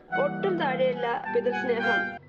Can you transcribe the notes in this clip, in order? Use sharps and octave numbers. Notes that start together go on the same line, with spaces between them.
E3 G3 A#3 D#4 E5 F#5
E5 F#5
F5 G5
F#5 G#5
A#2 G3 B3 G5 A5
F#5 G#5
F5 G5